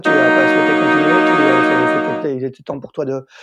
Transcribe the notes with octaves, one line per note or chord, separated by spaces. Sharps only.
F#3 A#3 D#4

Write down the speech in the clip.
Tu n'as pas souhaité continuer? Tu, c'était, Il était temps pour toi de,